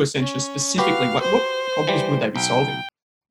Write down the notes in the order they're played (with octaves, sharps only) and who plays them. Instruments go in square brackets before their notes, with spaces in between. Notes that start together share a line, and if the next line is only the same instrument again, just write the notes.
[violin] C#4
[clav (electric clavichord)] F#4 G4 B4 [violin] F5
[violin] C5
[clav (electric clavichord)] E3 G3
[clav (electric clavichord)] B1 [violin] G5